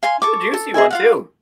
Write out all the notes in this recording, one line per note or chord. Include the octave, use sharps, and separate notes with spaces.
F5 G#5 C6
A4 C#6 D6
A4
G#4 D#5 E5 G#5
F4 F5 F#5